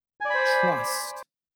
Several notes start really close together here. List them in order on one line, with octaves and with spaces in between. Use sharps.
G#5 D5 B5 C5